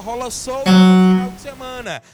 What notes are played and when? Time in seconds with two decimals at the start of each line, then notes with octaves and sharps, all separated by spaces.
0.66 F#3